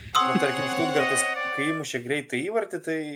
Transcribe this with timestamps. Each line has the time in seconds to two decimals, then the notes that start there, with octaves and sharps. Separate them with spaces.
0.15 C4 G#4 C#5 F#5 C6 D#6 E6
0.99 D#5
1.36 D5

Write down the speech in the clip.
na, tarkim, Štutgartas, kai įmušė greitai įvartį, tai